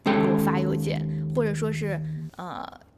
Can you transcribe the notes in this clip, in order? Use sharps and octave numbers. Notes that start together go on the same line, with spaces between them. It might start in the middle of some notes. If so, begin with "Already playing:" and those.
D#2 G#3 C#4 A4 G5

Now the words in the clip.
给我发邮件，或者说是呃，